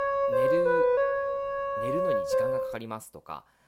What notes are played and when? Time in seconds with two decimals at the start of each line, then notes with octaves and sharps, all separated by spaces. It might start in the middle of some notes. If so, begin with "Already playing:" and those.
Already playing: C#5
0.32 C5
0.65 B4
0.97 C#5
2.30 C5